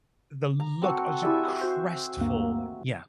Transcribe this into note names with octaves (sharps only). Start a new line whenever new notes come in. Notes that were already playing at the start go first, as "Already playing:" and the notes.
A#5
C4 F#4 A4
E4 G4 D5 E5 G#5
F#4 C5
D2 G2 A#3